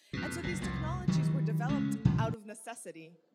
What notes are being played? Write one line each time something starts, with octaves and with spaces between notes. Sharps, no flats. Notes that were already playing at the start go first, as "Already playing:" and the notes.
F2 B2
F#1 A#2
F1 C2 A2
D#3 E3 F#3 G3
C#3 G#3 A3 C#4
A#2 D3 F3